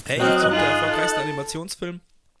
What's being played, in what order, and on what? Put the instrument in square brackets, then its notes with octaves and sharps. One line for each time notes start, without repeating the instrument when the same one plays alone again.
[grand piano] F#3 F6 [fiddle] C4 [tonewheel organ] D#5 F#6
[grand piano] D#4 [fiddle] F4 G#4
[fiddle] A4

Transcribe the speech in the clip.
Hey, Film ich glaube, der erfolgreichste Animationsfilm